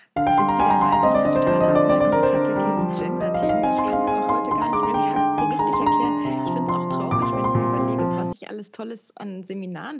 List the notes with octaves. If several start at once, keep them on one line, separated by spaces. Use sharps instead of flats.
D3 F5
G5
G3 C6
A#5
G3 G#5
A#5
D3 C6
A#5
C4 D#5
D5
D3 D#5
C5
F3 C5
D#5
D3
D5
C4 D5
D5
C4 A#4
C5
D3
G3
F3
F3
F3 D#5
F5
D#4
F5
C4 G#5
C6
G#3
F5
G#3 G#5
D#4 C6
D3 C6
A#5
G#3 D6
A#5
D3 G5
D3 G5
D#3 G#5
G#3 A#5
C6
D4
A#5
D4
C3
F3
F3 C6
C3
A#2 D6
C6
C4
C6
A#2
C4
F3